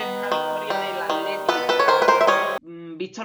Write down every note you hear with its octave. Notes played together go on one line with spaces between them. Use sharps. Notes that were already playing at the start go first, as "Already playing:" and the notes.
Already playing: D#3 B3
D#3
G3
D#3
B3 A4 B4
A4 B4
C#5
D#3 A#4 C5
B4
A#4 C5
E5
G3 C#5 D#5